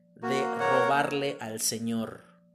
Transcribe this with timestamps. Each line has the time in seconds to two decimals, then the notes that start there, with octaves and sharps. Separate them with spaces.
0.23 A#3 F#4
0.59 A#4 C#5 F#5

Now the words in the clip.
de robarle al Señor.